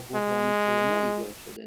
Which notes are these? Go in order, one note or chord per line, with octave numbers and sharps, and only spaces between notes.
G#3